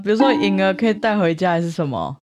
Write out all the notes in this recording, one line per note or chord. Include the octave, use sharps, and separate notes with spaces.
D4 F4